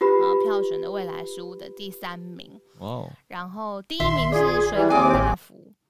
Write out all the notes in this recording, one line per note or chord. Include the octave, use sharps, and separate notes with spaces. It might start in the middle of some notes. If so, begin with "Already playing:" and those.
F4 G4 B4 B5
A#1 D#3 E5 C6
F4 G#4 D5
E3 G3
D#2 C4 G#4 G#5 D6
A1 G5